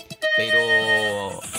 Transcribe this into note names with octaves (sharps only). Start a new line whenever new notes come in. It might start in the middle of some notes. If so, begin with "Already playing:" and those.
D#5